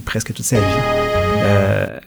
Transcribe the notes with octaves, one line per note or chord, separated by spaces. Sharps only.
D#1 G#4 D#5
F#2
G#2